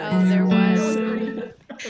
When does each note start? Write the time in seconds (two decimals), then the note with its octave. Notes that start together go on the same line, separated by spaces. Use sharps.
0.12 F#3
0.51 A3